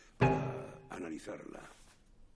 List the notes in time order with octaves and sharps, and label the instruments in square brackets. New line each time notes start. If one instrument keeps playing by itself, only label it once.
[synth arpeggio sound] G#1 C3 D#3 G#5